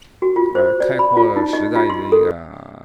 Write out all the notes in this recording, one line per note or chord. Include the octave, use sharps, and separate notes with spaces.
F#4
F4
C5
D5
B5
F4
D#4
D#5
F4
C6
A4